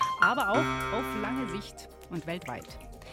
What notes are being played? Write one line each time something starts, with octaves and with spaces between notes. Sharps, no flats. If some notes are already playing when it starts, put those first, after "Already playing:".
C6
F6
C3